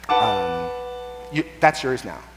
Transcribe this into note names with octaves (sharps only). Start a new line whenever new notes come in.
B4 F#5 A5 D6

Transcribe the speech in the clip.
Um, you, that's yours now.